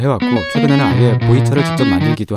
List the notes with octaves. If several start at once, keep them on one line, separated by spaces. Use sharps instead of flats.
B3
C#5
A#3
C#4
B2
A#2
E3
C#4
D#3